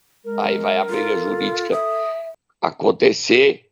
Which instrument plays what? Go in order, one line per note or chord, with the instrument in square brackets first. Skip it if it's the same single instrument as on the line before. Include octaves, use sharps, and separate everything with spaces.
[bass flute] G#3 [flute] A#4
[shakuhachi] F4 [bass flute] A4
[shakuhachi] E5 [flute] D#6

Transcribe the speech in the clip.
aí vai a briga jurídica acontecer.